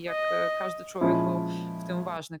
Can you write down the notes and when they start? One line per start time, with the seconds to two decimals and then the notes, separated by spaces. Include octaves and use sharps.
0.09 D#5
1.01 A#2 F3 G#3 C#4 E4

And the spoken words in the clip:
jak e, każdy człowiek był w tym ważny,